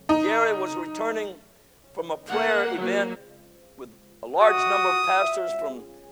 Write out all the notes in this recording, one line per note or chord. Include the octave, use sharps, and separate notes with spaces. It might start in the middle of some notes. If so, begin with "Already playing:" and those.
D#4
A#3 F#5
F#3 A#3
F#4 D#6
E5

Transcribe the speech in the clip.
Gary was returning from a prayer event with a large number of pastors from